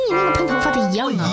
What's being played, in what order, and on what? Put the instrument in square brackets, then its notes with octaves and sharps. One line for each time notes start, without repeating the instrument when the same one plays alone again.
[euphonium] D3 [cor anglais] G3 [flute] C5 [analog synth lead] C6
[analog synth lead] C4 [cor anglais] F#4